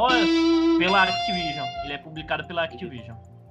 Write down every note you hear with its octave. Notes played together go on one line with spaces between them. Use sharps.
E4
F5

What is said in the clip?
Wars pela Activision. Ele é publicado pela Activision.